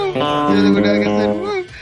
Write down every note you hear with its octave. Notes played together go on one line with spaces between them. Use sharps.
C3
D3
G2
G#2
G#2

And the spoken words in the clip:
yo no tengo nada que hacer. Uh,